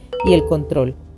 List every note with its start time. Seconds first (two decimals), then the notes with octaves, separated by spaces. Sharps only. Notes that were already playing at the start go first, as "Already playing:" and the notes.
0.13 B4
0.20 A#5
0.27 A4